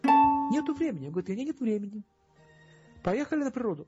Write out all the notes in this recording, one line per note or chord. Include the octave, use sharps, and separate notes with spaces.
C#4 A5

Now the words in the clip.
Нету времени. Он говорит, у меня нет времени. Поехали на природу?